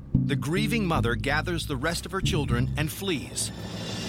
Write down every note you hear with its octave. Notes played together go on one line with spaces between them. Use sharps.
C3 F#3 B3 C#4
D3
G1 G#2 B2
A1
D#1 C#2 A2 D3
C2 G#2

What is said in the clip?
the grieving mother gathers the rest of her children and flees,